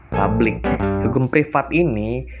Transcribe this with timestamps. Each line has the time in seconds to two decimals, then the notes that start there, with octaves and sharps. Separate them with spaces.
0.12 A#1 A4 G#5
0.64 G3 B3 C#4
0.80 G2 G3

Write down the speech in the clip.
publik. Hukum privat ini